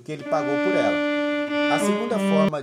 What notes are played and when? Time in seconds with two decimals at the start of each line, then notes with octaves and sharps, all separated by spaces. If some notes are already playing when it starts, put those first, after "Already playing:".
0.25 D4
1.52 D4
1.84 G#3
2.15 G3